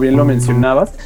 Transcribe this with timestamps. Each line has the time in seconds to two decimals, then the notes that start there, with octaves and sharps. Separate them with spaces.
0.14 B2
0.48 B2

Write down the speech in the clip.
bien lo mencionabas,